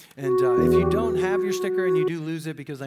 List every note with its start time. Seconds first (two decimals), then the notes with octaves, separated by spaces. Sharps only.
0.22 F#4
0.57 E2
0.81 G4
0.90 F#4
1.56 F#4